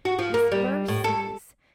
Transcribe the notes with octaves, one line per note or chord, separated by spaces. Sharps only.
F#4
F3
A#3
G3
A2
A4